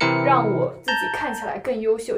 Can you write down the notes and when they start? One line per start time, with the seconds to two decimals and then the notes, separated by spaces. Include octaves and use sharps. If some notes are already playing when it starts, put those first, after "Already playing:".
0.01 C3 E3 C4 E4 A#4 C#7
0.88 A5 A#5 G6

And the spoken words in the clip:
让我自己看起来更优秀。